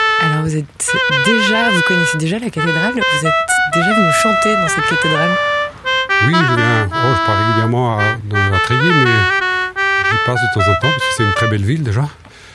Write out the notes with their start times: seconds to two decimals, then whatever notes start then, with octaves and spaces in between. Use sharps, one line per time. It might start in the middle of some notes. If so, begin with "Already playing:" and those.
Already playing: A4
0.88 B4
0.96 C5
1.03 B4
1.11 C5
1.18 B4
1.25 C5
1.33 B4
1.40 C5
1.47 B4
1.54 C5
1.62 B4
1.69 C5
1.77 B4
2.58 A4
2.66 B4
3.01 C5
3.25 E5
3.49 F#5
3.73 E5
3.82 F#5
3.91 E5
4.68 G4
4.80 A4
4.91 B4
5.03 C5
5.15 D5
5.86 C5
6.09 G4
6.33 E4
6.41 F#4
6.49 E4
6.57 D4
6.93 E4
7.99 G4
8.34 G4
8.52 A4
8.70 A4
8.80 B4
8.90 A4
9.05 F#4
9.30 G4
9.41 F#4
9.77 G4
10.04 G4
10.12 A4
10.35 F#5
10.59 E5
10.83 C5
11.01 C5
11.19 A4
11.36 D5